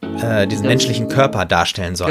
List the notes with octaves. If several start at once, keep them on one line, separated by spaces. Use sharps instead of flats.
F#2 E3 A3 C#4
G#5
C3 D#3 E3 C#4 G4 D#5
D#3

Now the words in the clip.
äh, diesen das, menschlichen Körper darstellen sollen.